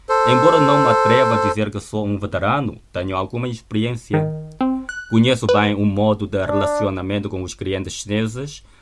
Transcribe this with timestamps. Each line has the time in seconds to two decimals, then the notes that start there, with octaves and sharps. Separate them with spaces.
0.09 A4 C5
4.13 D#3
4.61 C4
4.89 F#6
5.49 B4
6.47 D4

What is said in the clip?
Embora não me atreva a dizer que sou um veterano, tenho alguma experiência. Conheço bem o modo de relacionamento com os clientes chineses,